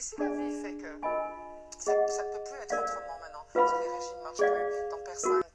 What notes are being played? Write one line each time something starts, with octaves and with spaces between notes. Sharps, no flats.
D4 G#4 D5 G#5
F4 A#4 D#5 G#5 B5
G#4 D#5 F#5
A#4 D5 F5
F4 B4 F5 B5
G#4 D5 F5
F#4 A#4